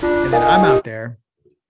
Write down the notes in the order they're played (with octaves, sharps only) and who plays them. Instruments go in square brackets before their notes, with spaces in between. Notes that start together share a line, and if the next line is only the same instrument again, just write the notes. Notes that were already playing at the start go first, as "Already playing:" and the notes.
[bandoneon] D4 [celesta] F4
[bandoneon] D#4 [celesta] A#4 F5 G#5
[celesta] G4